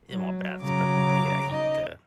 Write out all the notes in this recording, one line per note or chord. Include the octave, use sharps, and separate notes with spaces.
F#3
C#3 F#3 A#5 D6
D#4 D#5